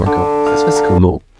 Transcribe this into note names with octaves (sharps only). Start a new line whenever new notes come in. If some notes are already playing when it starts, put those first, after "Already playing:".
D3
F5
A#5